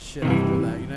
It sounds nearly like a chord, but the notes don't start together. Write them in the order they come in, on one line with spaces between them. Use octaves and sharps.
D#3 C3 G2 E3